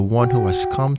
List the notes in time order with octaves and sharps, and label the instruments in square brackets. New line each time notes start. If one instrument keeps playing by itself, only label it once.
[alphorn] F#4 [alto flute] G5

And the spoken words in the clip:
one who has come